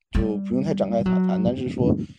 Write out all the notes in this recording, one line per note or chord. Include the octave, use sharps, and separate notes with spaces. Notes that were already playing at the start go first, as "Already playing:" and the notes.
G3
F#3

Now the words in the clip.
就不用太展开谈谈，但是说